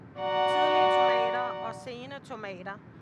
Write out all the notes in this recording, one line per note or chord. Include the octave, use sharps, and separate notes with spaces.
F#4 D5 F#5 A#5